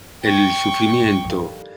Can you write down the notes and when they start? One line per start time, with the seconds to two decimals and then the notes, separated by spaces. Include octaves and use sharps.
0.24 G5 C#6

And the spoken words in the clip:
el sufrimiento.